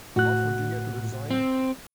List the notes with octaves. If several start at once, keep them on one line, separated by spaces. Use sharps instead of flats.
A2 F#4 F#6
C4